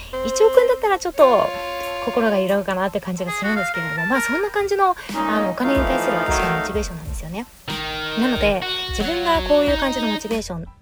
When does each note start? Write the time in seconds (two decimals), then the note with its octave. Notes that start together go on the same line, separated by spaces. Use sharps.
0.13 C4
1.15 F4 C#5
3.27 G#4
3.43 F#4
3.56 F5
3.74 A#4
3.97 A5
4.14 A#4
5.14 A#2 C#4 D#4
5.63 E3 F3 A3 D#4 F5
6.26 D#3 F#3
7.68 D#3
8.62 F#4
9.01 F#3
9.68 D#4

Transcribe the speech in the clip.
1億円だったらちょっと 心が揺らぐかなって感じがするんですけれどもまあそんな感じのあのお金に対する私はモチベーションなんですよね。なので自分がこういう感じのモチベーション